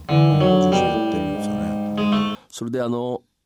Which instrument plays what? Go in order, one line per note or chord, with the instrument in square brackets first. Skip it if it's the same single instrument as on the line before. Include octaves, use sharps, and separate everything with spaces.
[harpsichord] D3 [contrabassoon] E3
[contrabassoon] D#3
[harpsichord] F#3
[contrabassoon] D3
[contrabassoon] B2 [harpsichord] G3
[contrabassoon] A#2
A2
G2
G#2
[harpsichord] G#3
A3